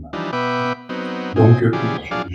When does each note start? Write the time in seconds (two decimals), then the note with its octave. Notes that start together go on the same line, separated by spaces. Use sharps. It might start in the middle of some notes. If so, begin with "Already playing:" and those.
0.13 E3 F3 G3 D4 D#4
0.33 B2 B3 B4 E5 G5 D6
0.89 F#3 B3 C4 D#4
1.36 C4 D#5 G#5
1.73 C#3 E3 F3 G4 G#4 D5
2.11 F3 F#3 D4 G#4 D5 F5